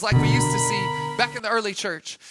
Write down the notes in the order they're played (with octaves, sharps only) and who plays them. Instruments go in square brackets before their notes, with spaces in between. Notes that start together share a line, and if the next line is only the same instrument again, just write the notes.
[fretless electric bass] B2 D3 [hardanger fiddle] A#4 B5